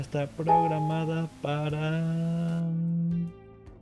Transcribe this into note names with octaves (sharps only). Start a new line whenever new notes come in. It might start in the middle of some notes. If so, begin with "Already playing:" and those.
G#4 D#5 G#5 A5